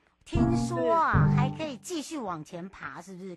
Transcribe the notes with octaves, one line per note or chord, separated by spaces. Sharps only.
B2 A#3 C#4
G2 D3 G3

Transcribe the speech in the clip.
听说啊，还可以继续往前爬，是不是？